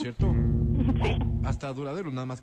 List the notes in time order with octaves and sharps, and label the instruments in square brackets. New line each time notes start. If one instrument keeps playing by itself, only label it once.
[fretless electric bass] G#1 D2 A#2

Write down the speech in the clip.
cierto? Sí. Hasta duradero, nada más